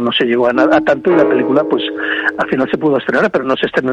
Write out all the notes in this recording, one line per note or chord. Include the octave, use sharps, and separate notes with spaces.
D#4
D#4 E4 G#4 A#4 B4 C#5